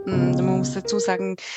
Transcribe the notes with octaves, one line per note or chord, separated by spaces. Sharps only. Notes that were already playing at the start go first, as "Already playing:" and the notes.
Already playing: G4
C#2 B2
A#4